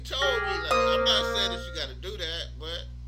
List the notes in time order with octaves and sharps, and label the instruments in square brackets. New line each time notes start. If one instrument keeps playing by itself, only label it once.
[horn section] G4 G#4 [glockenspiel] F6 A#6
[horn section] A#3 [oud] C5 [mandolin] D#6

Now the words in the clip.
told me. Like, I'm not saying that you gotta do that, but